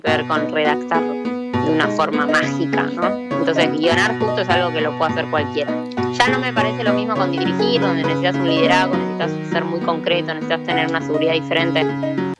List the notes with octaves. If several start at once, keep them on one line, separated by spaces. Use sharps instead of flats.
B2 F#4
B3 D#4
B3 F#4
B3 G#4
B3
B2
G#3 D#4
B3
D#4
C#3
B3 G#4
B3 D#5
C#3 C#5
D#4
B3 F#4
F#4
B2
F#4
B2
D#5
B2 F#5
B3
B2
B2
B3 D#4
B2 F#4
B2 G#4
B2 C#5
B3 D#5
C#3 C#5
F#4
F#3
G#4
C#3
B4
C#3 B4
C#3
D#5
C#5
B3 D#5
F#3
D#3
F#3
B3
D#3
B3
C#3 F#5
C#3
D#5
C#3
C#3
G#4
C#3
D#4
F#3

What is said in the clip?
que ver con redactar de una forma mágica, ¿no? Entonces, guionar justo es algo que lo puede hacer cualquiera. Ya no me parece lo mismo con dirigir, donde necesitas un liderazgo, necesitas ser muy concreto, necesitas tener una seguridad diferente.